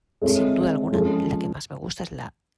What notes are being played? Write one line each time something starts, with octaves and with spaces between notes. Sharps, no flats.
G#3 C4 E4 A4 C#5
F3 G#3 C#4 F4 A4